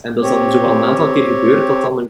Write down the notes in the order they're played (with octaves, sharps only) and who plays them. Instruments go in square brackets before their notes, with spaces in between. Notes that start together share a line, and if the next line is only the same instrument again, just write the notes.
[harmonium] C4 G4 C#5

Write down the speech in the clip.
En dat is dan zowel een aantal keer gebeurd dat dan een